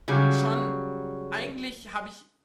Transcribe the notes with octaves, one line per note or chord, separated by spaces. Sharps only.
C#3 F#3 G3